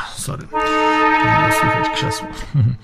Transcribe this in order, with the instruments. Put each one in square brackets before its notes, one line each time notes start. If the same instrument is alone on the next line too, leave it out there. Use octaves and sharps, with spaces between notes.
[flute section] D#4 A4